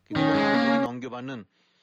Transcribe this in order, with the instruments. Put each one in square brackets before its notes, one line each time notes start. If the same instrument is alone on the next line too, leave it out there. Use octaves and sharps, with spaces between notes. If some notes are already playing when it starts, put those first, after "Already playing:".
[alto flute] D#4
[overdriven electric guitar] D#3 [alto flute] C#4
[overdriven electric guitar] G#3
A#3